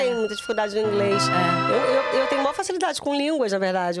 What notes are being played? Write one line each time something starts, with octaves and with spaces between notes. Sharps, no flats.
F6
A#2 E4
C3 E4 E5 B5 E6
B4 C5 D5 D#5 A5